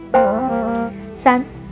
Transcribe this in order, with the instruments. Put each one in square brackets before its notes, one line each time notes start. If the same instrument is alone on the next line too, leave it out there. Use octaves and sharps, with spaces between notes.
[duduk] A#3 [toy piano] C5 G5 C6
[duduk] G3
A3
C4
A#3
A3
A#3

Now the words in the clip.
三，